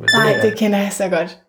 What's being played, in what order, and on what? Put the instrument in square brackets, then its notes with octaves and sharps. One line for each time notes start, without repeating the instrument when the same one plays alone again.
[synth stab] A6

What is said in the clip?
Men Nej, er- det kender jeg så godt.